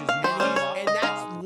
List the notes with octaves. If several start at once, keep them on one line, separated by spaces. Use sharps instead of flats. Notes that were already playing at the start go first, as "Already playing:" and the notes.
Already playing: D#3 A#3 C#4
F5
C5
G3 C#4 C5
C#5
D#5
G#3 D#4 F5